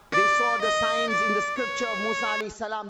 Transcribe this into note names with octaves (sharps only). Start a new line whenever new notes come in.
D5
D#5
D5
C#5